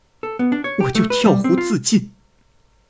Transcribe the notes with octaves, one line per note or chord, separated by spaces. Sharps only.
A4
B3
D4
C#5
G4
A3
B4
G3
C4
F4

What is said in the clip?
我就跳湖自尽。”